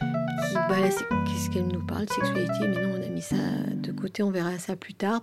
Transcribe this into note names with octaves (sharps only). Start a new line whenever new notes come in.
C#3 E3 A#3 F#5
E5
F#5
E5
D5
E4
F#4
G4
A#4
F#2 E3 G3 A#3 B4
B4
B2 G3 C#4 C#5
D5
E5
D5
D5
D3 G3 B3 D4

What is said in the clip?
qui bah qu'est-ce qu'elle nous parle, sexualité? Mais non, on a mis ça de côté, on verra ça plus tard.